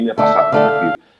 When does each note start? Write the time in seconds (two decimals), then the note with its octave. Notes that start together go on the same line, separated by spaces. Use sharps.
0.18 D3 A3 D4 A4 E5
0.52 D3 A3 D4 A4 F5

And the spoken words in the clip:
me ha pasado. Es decir,